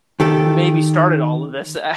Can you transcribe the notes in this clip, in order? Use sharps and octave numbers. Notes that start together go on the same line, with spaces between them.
D#3 G4 A4